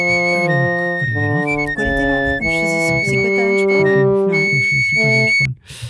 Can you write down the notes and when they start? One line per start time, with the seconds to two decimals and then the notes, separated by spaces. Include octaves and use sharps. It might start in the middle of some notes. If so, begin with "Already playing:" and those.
Already playing: F3 C#7
0.49 A#6
1.13 D3
1.47 D7
1.57 C#7
1.67 A#6
1.77 C#3 A6
2.41 E3 C#7
3.04 G3
3.68 C#7
3.85 A#6
4.33 C#7
4.97 A3